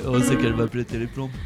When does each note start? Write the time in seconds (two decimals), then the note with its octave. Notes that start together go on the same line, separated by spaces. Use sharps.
0.14 B3
0.21 C#4
0.27 D#3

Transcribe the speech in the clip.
On sait qu'elle va péter les plombs.